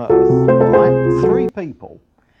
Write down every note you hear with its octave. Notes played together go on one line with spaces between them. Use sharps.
C#2 F#4 A4
C3
A3 C5
A4
C#2
G#4 C5
C3
C#2
F#3 F#4 A4